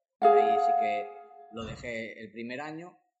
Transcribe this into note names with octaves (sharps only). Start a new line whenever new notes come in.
G#4 F5 F#5